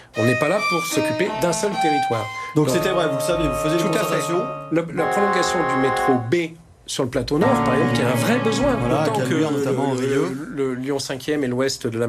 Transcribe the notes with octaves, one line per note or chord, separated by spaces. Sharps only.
D#5
D6
D#4
A3
G5
C6
D3 C#4 A4 D#5
G#3 C4 F#4 C#5 F#5 C6
D2 A#2 D3 C#4 A#5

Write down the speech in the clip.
On n'est pas là pour s'occuper d'un seul territoire. Donc c'était vrai, vous le saviez, vous faisiez une concertation. La, la, prolongation du métro B sur le plateau nord, par exemple, mm. qui a un vrai besoin, autant que notamment le, Lyon 5e et l'ouest de la